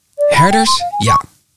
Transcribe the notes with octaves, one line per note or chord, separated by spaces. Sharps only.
D5
B5
G5
C6
F5
G#5
C#6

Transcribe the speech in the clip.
Herders? Ja.